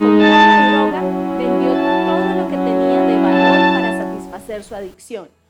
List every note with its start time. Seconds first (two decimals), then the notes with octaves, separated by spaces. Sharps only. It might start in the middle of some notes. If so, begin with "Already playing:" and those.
Already playing: G#3 D#4
0.21 A5
0.98 F#3 C#4 E4
1.76 A5
2.55 F#3 C#4 E4
3.33 A5